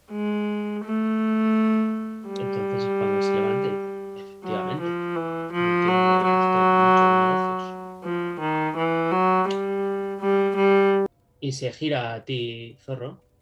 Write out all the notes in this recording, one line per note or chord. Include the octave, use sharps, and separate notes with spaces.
G#3
A3
G3
F#3
F3
E3
F3
F#3
F#3
F3
D#3
E3
F#3
G3
G3
G3